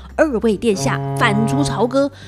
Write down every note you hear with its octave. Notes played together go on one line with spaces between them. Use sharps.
C#3